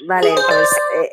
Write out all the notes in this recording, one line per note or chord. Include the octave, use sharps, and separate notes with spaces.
G#4
C5
D5